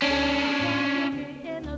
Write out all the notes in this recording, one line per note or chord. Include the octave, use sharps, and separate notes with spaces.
C#4 D4